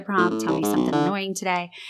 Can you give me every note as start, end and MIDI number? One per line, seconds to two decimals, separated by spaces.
0.18 0.30 45
0.31 0.45 45
0.48 0.57 36
0.63 0.75 44
0.76 0.88 35
0.92 1.07 50